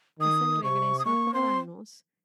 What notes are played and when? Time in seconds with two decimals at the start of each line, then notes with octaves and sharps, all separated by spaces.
0.20 D#3 D#6
0.63 C3 C#6
0.99 D#6
1.05 A#3 C#6
1.34 C4 C6